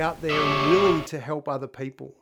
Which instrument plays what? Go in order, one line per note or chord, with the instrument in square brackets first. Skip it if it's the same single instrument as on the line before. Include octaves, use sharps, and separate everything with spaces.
[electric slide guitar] G4 G#4 B4 C#5 D#5 E5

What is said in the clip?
out there and willing to help other people.